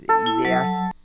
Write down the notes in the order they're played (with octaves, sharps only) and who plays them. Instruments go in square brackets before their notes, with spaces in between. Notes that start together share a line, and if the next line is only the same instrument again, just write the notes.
[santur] A4
[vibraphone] E4
F#3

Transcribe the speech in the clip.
ideas